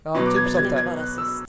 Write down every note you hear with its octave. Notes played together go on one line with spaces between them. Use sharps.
B2 F#3 B3 C#6
D6
G#6
A6
G#6
G#6
F#6
E6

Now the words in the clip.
Ja, typ Jag kan sånt inte där. vara rasist.